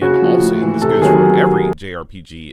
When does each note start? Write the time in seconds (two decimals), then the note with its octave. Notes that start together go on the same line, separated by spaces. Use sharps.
0.02 C#3 F#4
0.22 F3
0.42 A2
0.62 E3
0.82 C3 A4
1.02 D#3 F#3 G#4